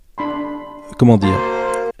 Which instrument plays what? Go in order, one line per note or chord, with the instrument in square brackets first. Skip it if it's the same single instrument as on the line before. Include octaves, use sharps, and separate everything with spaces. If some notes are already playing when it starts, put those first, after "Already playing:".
[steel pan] D4 B5 C6
[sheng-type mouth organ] A#3 [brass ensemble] F#4 C5 [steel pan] A5 C6